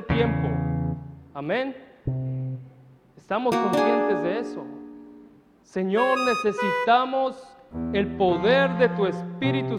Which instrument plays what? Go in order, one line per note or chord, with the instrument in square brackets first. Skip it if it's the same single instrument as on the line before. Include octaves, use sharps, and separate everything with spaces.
[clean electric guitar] E2 C#3
[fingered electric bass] C3
[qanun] A#3 F#4
D4 G#4
[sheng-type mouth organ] C#5
D#6
B4
[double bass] E2
F3
C3